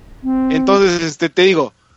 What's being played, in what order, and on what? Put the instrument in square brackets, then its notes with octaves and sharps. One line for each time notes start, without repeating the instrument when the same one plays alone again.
[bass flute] C4